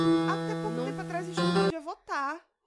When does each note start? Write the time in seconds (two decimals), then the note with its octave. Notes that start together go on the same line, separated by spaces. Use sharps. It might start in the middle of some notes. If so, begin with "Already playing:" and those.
Already playing: E3
1.37 F3
1.55 G3